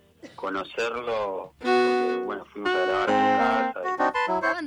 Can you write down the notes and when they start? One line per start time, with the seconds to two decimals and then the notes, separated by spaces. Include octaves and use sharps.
1.61 B3 F#4
2.65 F#4
3.07 G#2 C4
3.39 A#3
3.84 F#4
3.99 C4 D4 D#4 F#4
4.14 B4 A5 C6
4.28 F#3 E4
4.42 E4 C5 C#5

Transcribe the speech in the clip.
conocerlo, porque bueno, fuimos a grabar a su casa y Estaban